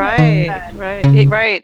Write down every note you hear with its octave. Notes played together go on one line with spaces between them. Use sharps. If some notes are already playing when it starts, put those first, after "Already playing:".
D#3
C#3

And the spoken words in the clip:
Right, right, right.